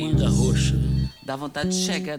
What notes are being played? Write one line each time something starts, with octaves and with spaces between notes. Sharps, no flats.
C2 D#3 G3
F#3